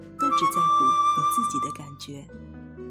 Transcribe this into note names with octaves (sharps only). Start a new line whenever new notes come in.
E6
D6
C#6
D6